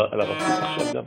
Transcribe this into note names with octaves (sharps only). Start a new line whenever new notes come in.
D#3
G#2 F#3 E4
D#3
D4